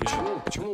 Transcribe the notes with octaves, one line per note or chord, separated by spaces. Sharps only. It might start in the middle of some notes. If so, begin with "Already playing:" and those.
C#4
D4
C#3
F3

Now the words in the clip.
Почему, почему